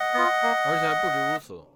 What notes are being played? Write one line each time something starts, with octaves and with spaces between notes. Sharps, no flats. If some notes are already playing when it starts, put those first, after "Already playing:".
Already playing: D#5 F#5
B3 F4
A#3